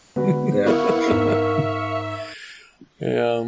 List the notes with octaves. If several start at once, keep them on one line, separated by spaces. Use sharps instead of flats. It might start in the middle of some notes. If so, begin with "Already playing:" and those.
D3 G#3 B3 F#4 B4
B3 E4 A#4 F5 C#6
G#2 E5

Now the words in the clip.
Ja. ja.